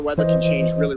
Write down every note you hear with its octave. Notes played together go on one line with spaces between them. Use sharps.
E3 C5 D#5